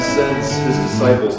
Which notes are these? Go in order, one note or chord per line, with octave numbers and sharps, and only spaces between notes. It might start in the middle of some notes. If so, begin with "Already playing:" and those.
Already playing: E4
C#4
D3 E4
D3
G3 E4
A2